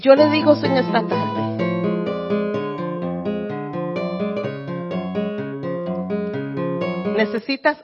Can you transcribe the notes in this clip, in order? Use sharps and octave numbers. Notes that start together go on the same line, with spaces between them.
A2 B4
A2
F3 A4
G#3
A2 B4
A2
F3 C#5
G#3
F2 D5
G#3
D3 C#5
F3
F2
G#3
D3
F3
F#2 D5
G#3
D5
C#3 C#5
F3
F#2 C#5
G#3
C#3
F3
F#2
G#3
C#3
F3
F#2 C#5
G#3